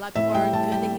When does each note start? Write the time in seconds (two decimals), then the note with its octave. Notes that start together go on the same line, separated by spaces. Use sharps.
0.16 A2 E5
0.34 G3 G5
0.53 A2 A5
0.72 G3 G5